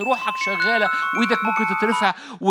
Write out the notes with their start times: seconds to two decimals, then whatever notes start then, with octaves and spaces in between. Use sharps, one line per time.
0.01 E7
0.22 C6
0.41 C#7
0.60 F#6
0.86 E6
1.02 C#6
1.15 D7
1.32 E6
1.45 A5
1.56 C#7
1.72 D#6
1.92 B5